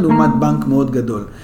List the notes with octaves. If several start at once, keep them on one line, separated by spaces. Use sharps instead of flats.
A3 A#3 A#5